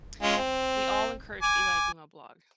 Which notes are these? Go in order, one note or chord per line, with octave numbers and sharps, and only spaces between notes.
G#3 C#4 F4
C4
G#5 D6